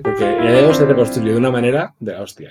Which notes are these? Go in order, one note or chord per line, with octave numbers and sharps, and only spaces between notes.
G4
F4
E4
D4
C4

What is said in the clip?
Porque el ego se reconstruye de una manera de la hostia.